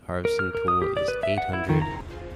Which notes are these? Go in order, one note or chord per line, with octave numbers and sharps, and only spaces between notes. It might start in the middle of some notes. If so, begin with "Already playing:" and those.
A#4
F6
A#4
D#6
G4
D5
B4
E5
F#5
E4
D#3
A#5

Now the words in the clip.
harvesting tool is 800